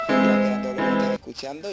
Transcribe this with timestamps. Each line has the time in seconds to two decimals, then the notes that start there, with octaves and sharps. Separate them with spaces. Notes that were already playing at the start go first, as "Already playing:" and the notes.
Already playing: E5
0.08 E3 G#3 C4
0.78 E3 G#3 C4